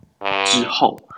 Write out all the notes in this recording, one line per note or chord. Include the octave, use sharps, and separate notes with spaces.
G2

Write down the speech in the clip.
之后，